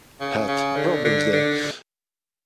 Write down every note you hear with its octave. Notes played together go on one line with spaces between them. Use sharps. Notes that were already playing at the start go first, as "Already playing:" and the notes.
C#3
C#3
D3
D3
D3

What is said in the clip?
had problems there.